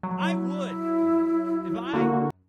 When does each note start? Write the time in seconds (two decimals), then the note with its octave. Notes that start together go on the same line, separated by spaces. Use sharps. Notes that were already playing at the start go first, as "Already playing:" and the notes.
0.03 F#3
0.22 E4
1.93 D3 A#3 F#4